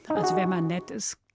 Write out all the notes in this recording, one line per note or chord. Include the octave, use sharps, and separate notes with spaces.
D#4
G#4
F#4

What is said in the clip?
Also wenn man nett ist,